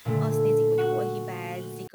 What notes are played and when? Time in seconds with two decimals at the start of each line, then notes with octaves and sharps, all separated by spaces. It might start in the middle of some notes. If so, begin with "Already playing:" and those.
0.05 A#2 D3 A3
0.78 F#4 F#5